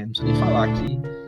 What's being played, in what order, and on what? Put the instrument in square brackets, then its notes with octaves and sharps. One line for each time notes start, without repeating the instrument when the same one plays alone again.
[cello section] D2 D4 A4 [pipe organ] A#2 D3 E4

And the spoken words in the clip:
Não precisa nem falar que